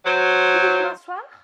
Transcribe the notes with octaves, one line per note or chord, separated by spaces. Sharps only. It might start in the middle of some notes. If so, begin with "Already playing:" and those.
F#3 C5